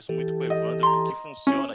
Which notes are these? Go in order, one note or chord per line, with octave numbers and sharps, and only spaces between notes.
E3 G4 A4
D#5
A#5 C6
C#4 E4